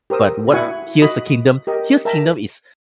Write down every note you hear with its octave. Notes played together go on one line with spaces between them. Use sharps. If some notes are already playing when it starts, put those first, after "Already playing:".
G4 A#4 C5 D#6 E6
E4 F#4 F#5 G#5 C#6
F#4 D#5 B5 D#6
G4 A#4 D#5
A#4 E5 G5 A5 A#5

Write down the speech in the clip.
But what yeah. Tears the Kingdom, Tears Kingdom is